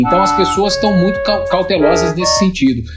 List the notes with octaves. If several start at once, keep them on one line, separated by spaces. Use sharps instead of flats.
D4 F#5 A5 E6
C#5
D4 G#4 A#4 E5
D5 D#5 A#5 C#6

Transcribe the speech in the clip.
Então as pessoas estão muito cautelosas nesse sentido.